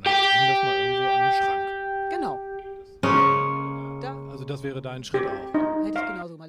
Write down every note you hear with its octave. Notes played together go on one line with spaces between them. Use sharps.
G4 G5
C#3 G#3 A#3 C#4
G4
D#4
F5